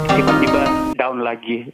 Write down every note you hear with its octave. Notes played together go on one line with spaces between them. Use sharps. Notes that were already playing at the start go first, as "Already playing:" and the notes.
Already playing: D#3 D#4
G3 C4 G4
D#4 F4
D#4
D#4